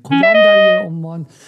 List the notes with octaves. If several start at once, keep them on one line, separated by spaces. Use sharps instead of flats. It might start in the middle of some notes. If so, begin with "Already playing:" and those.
C#4
E5
D#5